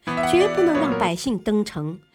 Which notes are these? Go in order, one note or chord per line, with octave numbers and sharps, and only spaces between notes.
E3 B3
E5
F#5
D5
D5
A#2 F#3 B3 C#5
A#4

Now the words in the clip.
绝不能让百姓登城，